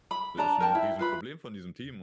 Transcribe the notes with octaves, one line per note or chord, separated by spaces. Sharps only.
B5
D4 D5 A5 A#5
A#4 D5 G5 A5
E4
F4 B4 B5